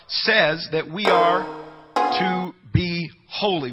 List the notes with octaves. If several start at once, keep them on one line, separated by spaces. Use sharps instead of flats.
D#3 D#4 A#4
B3 F4 G#4